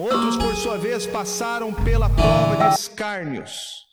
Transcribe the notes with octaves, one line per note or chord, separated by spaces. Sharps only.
A#3 G4 E6
F#3 G#4
F#1 G#2
D2 A#2 D3 E3
E5 G5 E6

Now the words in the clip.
Outros, por sua vez, passaram pela prova de escárnios